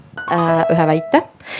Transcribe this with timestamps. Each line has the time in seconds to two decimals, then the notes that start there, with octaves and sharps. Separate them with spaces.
0.17 F#6
0.28 C#6
0.38 D#6
0.48 E5
0.59 E5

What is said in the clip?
äh, ühe väite.